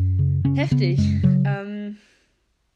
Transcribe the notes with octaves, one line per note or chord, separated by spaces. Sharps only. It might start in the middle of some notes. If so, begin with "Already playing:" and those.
Already playing: F#2
C#3
C#3 C#4
C#3 B3
F#2 G#3
C#3 F#3